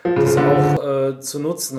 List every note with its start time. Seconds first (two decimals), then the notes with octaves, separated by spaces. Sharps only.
0.05 F3
0.16 C#3
0.27 C#3
0.37 D3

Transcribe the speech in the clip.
das auch äh, zu nutzen.